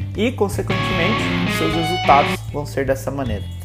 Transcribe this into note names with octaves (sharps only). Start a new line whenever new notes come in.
D2 C#5
F2
G#3
F#5
F#3 G3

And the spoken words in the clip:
e consequentemente os seus resultados vão ser dessa maneira.